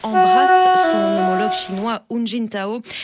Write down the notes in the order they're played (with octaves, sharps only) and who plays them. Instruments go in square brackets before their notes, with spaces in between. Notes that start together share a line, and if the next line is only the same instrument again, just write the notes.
[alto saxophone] F#4
F#4
E4
F#4